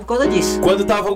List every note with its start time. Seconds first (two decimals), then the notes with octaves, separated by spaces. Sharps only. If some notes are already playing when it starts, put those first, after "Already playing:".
0.23 F#3 G#3 D#4 F#4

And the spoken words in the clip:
por causa disso. quando tava